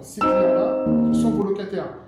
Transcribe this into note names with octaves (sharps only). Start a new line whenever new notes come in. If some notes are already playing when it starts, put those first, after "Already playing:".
C4 D#4 E6
D#2